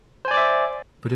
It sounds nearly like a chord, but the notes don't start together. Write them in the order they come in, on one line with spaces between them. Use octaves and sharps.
C5 G#5 D5 D6 E5